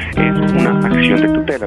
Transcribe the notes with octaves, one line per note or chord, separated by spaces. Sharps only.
D#3 G3
D#3
G3
E3
G3
D#3
E3 B3
D#4